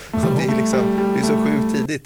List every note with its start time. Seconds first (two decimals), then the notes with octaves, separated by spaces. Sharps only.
0.13 A3
0.23 G3
0.48 A3
0.73 G3
0.98 G3
1.23 A3